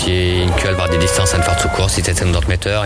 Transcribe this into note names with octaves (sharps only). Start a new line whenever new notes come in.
C#5
B4
F5